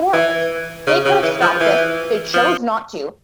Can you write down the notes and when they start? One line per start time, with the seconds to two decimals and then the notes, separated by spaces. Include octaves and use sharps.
0.13 E3
0.87 C#3
1.05 C#3
1.23 E3
1.42 F3
1.60 E3
2.34 F3